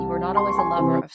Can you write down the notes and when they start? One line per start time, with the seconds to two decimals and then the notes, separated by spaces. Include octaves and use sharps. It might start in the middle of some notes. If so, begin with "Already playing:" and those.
Already playing: C2 C3 A5
0.37 C6
0.47 C#6
0.58 G#5 C6
0.78 C3 E3 C4